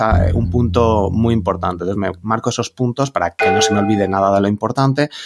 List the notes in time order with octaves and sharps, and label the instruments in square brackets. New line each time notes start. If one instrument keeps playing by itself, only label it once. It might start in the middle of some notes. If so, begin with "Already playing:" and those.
[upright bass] F2 D4
[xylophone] A4 E5 G5 F#6 C7 D#7